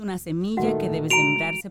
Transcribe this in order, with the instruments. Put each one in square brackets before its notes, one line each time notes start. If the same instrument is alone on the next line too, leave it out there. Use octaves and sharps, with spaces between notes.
[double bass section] A#2 D#3 A3 [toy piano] F#4 F#5
[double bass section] G#3 [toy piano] F#4 A#5 [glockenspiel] D7 F7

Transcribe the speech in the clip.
una semilla que debe sembrarse